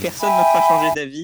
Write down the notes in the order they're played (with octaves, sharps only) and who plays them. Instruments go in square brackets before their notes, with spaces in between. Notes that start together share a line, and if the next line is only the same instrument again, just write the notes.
[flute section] E5 G5 G#5 B5